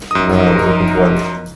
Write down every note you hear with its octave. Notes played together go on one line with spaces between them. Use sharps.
F#2 F3 D#4 A#4 D#6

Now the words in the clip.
э, в этом плане.